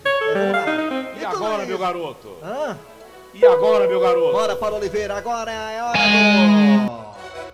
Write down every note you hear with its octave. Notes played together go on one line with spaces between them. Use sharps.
C#5
A4
G3
F5
D#4
D#4
C4
B4
G#3 G#5